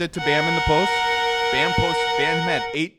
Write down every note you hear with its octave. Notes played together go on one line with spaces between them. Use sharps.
A#4 F#5